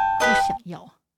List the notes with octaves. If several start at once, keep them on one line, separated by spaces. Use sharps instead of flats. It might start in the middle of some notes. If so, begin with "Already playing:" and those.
Already playing: G5 A5
G4 B4 D#5